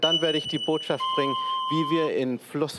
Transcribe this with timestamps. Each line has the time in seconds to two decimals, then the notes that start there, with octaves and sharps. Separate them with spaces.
0.03 F#7
1.00 C6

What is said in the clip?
dann werde ich die Botschaft bringen, wie wir in Fluss